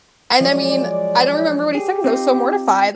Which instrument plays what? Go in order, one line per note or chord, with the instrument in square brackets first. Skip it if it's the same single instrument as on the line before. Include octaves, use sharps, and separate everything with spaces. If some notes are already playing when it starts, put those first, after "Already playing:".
[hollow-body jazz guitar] F3 F#3 [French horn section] G#3 C#5 D5
[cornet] G4 [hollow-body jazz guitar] G#4
[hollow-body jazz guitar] C4 D#4 F4